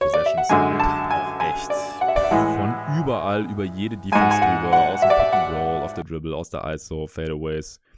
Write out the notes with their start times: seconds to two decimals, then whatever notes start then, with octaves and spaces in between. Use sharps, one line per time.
0.01 C#5
0.14 D5
0.26 E5
0.38 F#5
0.49 F#2 D3 G#3 G#5
0.80 A5
1.11 G#5
1.40 G#5
1.70 D5
2.01 F#5
2.08 E5
2.16 D5
2.24 E5
2.31 A2 E3 G#3 F#5
4.12 G#2 G#3 G#5
4.21 F#5
4.31 G#5
4.42 F#5
4.73 F#5
5.02 E5
5.10 D5
5.19 E5
5.33 F#5